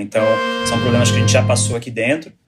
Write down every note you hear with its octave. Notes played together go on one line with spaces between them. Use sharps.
A#3 C5
G1 G#2